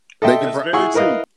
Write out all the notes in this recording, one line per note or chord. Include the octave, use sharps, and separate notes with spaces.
A4 D#5 E5 G5 C6
E4 G#4 F#5 C#6 E6
E4 A#4 B4 D#5 F5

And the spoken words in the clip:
They can That's br- very true.